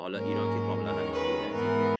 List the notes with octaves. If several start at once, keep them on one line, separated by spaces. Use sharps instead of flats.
G#2 F#3 A#3 C#4 A#4
E2 D#3 G#3 C#4 A#4
B4
G#2 E3 B3 A#4